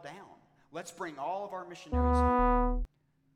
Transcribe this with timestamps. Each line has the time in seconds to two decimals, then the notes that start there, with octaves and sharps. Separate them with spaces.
1.93 D2 B3
2.39 D#1